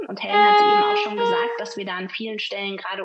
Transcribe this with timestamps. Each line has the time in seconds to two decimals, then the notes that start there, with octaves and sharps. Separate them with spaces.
0.30 G#4
1.18 A#4